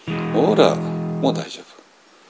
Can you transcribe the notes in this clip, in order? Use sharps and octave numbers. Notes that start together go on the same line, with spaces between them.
E3 G#3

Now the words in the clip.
ほらもう大丈